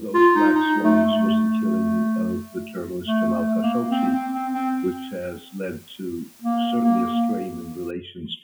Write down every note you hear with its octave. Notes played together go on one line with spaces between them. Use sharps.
F4
D#4
D#4
A3
A3
A3
A3
A#3
C4
C4
C4
C4
A#3
A#3